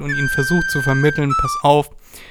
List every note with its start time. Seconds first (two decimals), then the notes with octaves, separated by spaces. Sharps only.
0.09 A6
0.12 G6
1.30 E6
1.45 D6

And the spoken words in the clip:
und ihnen versucht zu vermitteln, pass auf,